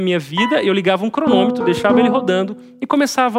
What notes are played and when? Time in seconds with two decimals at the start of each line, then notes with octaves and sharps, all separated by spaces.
0.37 B5
1.27 B3
1.60 A#4
1.90 B3